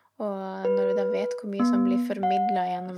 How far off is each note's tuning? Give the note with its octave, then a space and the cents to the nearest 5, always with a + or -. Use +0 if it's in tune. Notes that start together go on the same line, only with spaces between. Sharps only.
B4 -10
B3 -25
F#5 -35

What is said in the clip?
og når vi da vet hvor mye som blir formidla gjennom